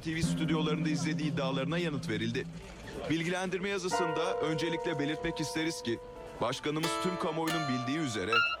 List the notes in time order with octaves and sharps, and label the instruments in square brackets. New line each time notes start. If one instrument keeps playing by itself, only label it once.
[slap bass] E3 F3 A#3 C4
[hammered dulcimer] A#4 B4 F5 C6
[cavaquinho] E4 A4 D5
D5 F5
[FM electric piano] E6 F6